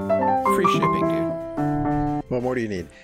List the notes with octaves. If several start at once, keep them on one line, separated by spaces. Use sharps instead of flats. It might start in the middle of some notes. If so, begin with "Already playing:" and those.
Already playing: G2
E5
C4 A5
G5
G3 C6
D6
E3
C6
E4
E4
D3
D3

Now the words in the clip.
free shipping, dude. What more do you need?